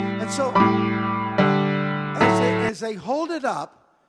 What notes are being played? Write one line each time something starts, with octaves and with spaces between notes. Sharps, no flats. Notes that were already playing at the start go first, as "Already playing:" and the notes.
Already playing: A2 G3
A2 G3 B5 D6
D3 G3
A2 F#3 A3